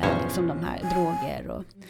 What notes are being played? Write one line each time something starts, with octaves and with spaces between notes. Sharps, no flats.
B1 E2 G2 F3 C#4 C5 C#5
G#5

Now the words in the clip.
eh, liksom de här droger. Och...